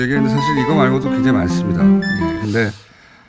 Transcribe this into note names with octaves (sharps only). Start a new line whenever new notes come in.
A3
B5
A4
G3
C4
F3
G3
A6
E4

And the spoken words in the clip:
얘기했는데 사실 이거 말고도 굉장히 많습니다. 예, 근데